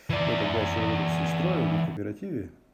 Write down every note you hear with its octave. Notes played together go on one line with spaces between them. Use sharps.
E3 D5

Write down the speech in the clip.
Я тогда еще работал в сельстрое, не в кооперативе,